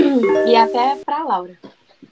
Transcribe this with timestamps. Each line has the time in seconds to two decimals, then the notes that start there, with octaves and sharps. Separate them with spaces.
0.23 G4
0.29 D#4
0.35 D#5